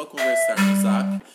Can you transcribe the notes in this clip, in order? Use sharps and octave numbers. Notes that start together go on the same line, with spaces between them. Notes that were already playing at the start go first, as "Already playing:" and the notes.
E5
G3